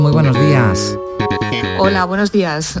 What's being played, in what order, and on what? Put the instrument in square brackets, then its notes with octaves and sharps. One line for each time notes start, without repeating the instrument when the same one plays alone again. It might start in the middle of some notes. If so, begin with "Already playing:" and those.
Already playing: [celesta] A#4 C#5 A#5 C#6
[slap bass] A#2
F#2
[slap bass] G#2 [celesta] F#4 C#5 G#5 C#6
[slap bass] G#2 [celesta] G#4 F#5 A#5 C#6
[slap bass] F#2
G#2
A#2
F#2
F#2